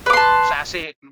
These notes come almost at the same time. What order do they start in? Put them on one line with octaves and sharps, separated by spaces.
B4 D6 C6 A5